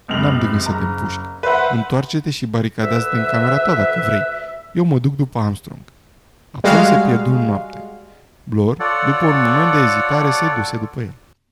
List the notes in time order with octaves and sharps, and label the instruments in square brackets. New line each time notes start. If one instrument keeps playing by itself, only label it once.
[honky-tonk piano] F#1 C#2 C3 G#3 F7 F#7
F#1 A#5
B4 C5 E5 F#5
[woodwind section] D2 B4 E5
[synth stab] G3 G#3 F#4 F5
[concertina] F4 A4 C#5 D5 F#5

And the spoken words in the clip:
n-am de gând să te împușc. Întoarce-te și baricadează-te în camera ta dacă vrei. Eu mă duc după Armstrong. Apoi se pierdu în noapte. Blor, după un moment de ezitare, se duse după el.